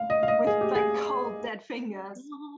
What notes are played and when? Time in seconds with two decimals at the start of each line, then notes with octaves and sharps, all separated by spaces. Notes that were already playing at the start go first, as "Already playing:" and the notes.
Already playing: F5
0.10 D#5
0.23 F5
0.28 D#5
0.47 G#4
0.61 G4
0.75 G#4